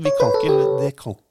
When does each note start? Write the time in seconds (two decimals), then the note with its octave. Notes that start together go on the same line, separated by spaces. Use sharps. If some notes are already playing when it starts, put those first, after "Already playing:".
0.05 C#5
0.20 B4
0.34 A4
0.49 G4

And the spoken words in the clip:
Vi kan ikke, det kan,